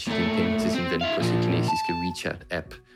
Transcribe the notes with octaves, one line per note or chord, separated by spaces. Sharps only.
A#2 A3
C4
E4 F5
A#2 F3
A5